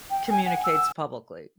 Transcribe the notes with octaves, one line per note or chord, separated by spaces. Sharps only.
G5
G#5
F#5
E6